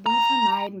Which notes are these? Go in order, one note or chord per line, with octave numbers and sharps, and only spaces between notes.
A#5